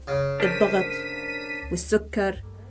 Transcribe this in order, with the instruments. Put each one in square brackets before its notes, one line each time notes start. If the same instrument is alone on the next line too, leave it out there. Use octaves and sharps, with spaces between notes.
[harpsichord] C#3
[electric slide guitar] D4 A#4 C5 [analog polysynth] B6 D#7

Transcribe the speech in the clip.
الضغط والسكر